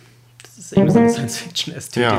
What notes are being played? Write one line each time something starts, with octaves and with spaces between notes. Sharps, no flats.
G3
D#3
F#3
A#3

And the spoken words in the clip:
das ist irgendwie so eine Science-Fiction-Ästhetik, Ja.